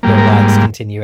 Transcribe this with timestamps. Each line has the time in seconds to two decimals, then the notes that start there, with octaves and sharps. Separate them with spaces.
0.03 G#2 G3 A#3
0.18 A#4